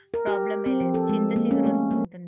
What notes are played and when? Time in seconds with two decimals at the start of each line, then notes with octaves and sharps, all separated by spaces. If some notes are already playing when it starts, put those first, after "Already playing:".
0.14 A#4
0.27 G4
0.66 C4
0.81 F3
0.94 A4
1.09 G#3
1.36 A#3
1.51 C#4
1.66 A3
1.91 A#3